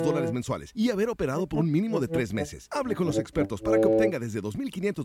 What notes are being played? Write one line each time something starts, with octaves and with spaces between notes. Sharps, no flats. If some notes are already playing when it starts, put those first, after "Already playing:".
Already playing: E3
G3
A3
E3
E3
D3
G2
G2
A2
G2
A2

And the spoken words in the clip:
dólares mensuales y haber operado por un mínimo de tres meses. Hable con los expertos para que obtenga desde 2.500